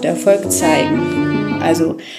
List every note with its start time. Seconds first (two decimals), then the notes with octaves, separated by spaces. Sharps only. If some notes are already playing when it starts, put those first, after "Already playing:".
Already playing: B3
0.08 D#4
0.26 F3
0.44 F#2
0.62 B3 D#4
0.80 D3
0.98 F3 D4
1.16 D3
1.34 G#3
1.51 G#2
1.70 F3